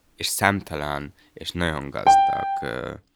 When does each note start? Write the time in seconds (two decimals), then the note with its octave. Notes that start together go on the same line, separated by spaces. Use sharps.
2.07 G5